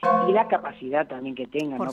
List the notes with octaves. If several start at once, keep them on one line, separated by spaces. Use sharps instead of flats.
F3 A3 B4 F5 C#6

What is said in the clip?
y la capacidad también que tengan, por ¿no?